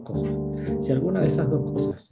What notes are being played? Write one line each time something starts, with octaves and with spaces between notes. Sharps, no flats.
D2 D3 G3 A#3
D2 D3 G3 A#3
D2 D3 G3 A#3
D3 G3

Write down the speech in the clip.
cosas. Si alguna de esas dos cosas